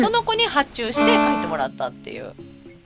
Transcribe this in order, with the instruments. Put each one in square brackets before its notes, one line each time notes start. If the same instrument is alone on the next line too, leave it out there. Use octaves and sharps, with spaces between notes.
[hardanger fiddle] A3 D4